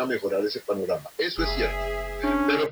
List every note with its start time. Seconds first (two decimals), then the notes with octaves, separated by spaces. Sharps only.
1.38 F#1 G#4 E5
2.23 C#4 D4